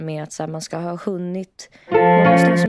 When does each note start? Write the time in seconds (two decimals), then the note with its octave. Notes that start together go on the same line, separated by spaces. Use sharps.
1.92 F3 F4 A4
2.25 C#4 F4 C#5